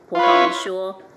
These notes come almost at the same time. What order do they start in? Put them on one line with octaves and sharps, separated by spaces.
F4 B4 C#5 E4